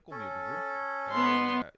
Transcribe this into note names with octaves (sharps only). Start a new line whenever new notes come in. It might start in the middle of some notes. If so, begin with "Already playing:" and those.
C#4 A4
B3 C6